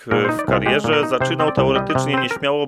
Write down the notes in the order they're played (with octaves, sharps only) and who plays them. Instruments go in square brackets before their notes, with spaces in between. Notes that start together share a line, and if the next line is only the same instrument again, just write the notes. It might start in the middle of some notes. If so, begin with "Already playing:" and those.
[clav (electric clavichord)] A#2 A#4
C5
D#4
D5
C2 F4
G#3 G4
A#2
A#4
D#4
C3 C5
C4
D5
C2
G3 D#5
D#5
C3
C4 C5
A#4